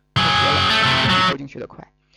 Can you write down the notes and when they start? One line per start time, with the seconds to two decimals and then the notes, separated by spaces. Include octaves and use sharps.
0.17 F#3 G#4
0.70 A3
0.83 C3 A3
1.10 F#3